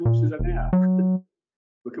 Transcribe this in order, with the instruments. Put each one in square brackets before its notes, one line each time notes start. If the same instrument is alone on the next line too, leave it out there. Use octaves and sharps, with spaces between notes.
[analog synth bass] A#2
E1
F#3